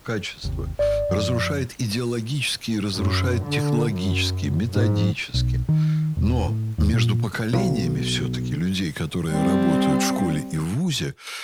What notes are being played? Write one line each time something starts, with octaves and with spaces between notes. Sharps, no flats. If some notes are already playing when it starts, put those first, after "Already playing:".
G1 D#2 C3
G#1 D5
F#2 F3
F#2
D3
F#2
G#2
B1
D#3
E1
A2
D#2
A#2
B1
G3 C4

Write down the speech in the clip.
качество, разрушает идеологически, разрушает технологически, методически. Но между поколениями все-таки людей, которые работают в школе и в ВУЗе,